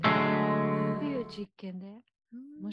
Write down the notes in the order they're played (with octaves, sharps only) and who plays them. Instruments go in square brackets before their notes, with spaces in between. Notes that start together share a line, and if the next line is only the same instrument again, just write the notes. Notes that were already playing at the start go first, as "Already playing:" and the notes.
[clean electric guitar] D3 F#3 G#3 A3